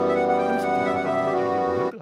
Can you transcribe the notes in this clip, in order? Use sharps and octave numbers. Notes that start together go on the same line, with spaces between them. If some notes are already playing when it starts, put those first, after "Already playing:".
Already playing: F#2 E3 G3 B3
E5
F#5
F#5
G5
F#5
E5
F#5
E5
G4
F#4